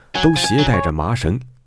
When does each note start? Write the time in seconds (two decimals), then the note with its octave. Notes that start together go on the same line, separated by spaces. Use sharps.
0.15 F#3 G#5
0.36 F3
0.44 G#5
0.59 F#3
0.73 C#5